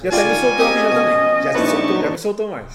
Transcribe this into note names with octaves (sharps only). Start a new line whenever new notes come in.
G3 F4 C#5 D5 G5 G#5
C4 C#4 G4 G#4 D#5
B2
A#1 D#4 E4 G4 B4 A5 C#6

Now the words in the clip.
E até me soltou aqui já também. Já te soltou. Já me soltou mais.